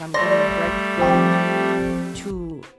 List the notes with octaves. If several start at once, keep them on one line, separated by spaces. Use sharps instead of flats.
G3 A3 D5 C6 A#6
F3 C4 G4